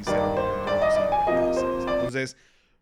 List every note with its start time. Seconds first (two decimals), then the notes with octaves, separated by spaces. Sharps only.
0.07 G2 D#3 A#3 D5
0.37 C5
0.67 D5
0.82 D#5
0.96 D5
1.12 G#5
1.27 C3 F3 A#3 D#5
1.57 C5
1.87 D5